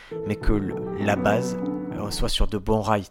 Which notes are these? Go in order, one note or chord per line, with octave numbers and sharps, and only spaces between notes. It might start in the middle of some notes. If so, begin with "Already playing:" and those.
E3 A4
D2
B1 A4
G4
B1 C#4
B3
F#3
D3
E2